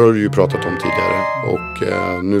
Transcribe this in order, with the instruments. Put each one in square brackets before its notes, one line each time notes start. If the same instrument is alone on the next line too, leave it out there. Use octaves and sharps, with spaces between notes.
[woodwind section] C#3
G#2 D3 E3 G4 A5
D5 D#5 G#5 A#5 C6
D2 F3 E6
F5 C6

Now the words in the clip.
har du ju pratat om tidigare och eh, nu